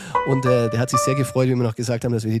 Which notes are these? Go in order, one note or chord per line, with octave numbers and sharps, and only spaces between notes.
B4 B5
D5 D6
D5 D6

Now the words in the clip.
und äh, der hat sich sehr gefreut, wie wir noch gesagt haben, dass wir die